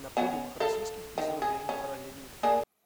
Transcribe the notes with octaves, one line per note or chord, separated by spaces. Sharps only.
B3 C#4 F#5
A4 F5
D#3
G#4
C#4
A#3 D4 G#4